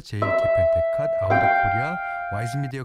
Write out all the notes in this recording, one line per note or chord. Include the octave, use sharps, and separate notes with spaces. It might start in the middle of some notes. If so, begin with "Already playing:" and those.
E5
F5 G5